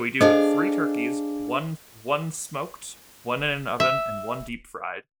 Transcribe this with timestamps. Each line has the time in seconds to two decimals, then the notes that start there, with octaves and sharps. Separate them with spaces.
0.21 D4 G#4 A4 C5 D#5 F5
3.80 E5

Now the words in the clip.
we do three turkeys, one one smoked, one in an oven, and one deep fried.